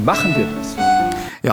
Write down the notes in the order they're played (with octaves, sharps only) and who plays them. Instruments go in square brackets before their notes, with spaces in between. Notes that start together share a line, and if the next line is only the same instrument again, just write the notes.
[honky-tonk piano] D3 [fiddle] E5
[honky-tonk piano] A3
C#4
[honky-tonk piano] G2 [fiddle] F#5
[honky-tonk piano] F3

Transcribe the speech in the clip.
machen wir das? Ja,